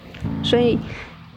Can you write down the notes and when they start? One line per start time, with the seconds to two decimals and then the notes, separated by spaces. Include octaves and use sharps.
0.24 E2 A2 C#3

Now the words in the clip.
所以，